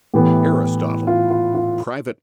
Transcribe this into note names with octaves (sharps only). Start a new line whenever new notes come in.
A2 E3 B3 G4
F4
F4
F4